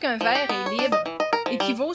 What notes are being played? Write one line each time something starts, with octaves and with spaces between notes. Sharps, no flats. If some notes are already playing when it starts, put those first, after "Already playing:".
F3
G4
B3
C#5
D4
D#5
E3
D#5
A#4
F3
G3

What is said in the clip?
qu'un vers est libre équivaut,